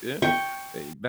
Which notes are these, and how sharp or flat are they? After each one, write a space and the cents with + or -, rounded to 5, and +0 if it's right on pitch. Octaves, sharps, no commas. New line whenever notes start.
G5 +0 C#6 +0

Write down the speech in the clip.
diye. Ve